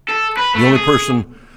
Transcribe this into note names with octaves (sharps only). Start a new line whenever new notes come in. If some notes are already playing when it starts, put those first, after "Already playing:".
A4
B4
A3
G#4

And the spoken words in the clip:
The only person